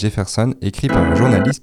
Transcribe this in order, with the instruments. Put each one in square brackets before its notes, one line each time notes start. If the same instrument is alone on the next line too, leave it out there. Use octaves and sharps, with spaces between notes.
[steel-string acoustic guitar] C#3 E3 [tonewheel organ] A3 C4 B4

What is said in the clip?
Jefferson écrit par un journaliste